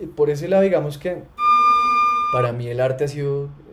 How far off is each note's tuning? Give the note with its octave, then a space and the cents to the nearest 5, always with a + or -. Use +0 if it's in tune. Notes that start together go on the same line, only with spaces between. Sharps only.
D6 +40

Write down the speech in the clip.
por ese lado digamos que para mí el arte ha sido eh,